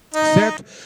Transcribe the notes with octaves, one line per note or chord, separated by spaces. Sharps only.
D#4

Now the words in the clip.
certo?